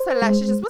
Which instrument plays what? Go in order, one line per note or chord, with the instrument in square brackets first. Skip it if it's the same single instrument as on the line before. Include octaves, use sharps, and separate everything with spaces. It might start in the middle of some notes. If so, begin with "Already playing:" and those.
Already playing: [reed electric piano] C5
G#3